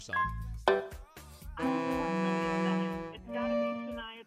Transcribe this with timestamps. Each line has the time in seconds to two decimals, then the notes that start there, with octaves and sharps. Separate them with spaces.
0.13 C6 G#6
0.25 A1
0.68 G3 B4 E5
1.59 E3 C4
2.02 F#3
3.25 A#3 D5